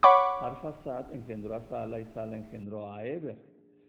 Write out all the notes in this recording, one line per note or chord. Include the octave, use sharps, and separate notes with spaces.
C#5 F#5 B5 C#6 D6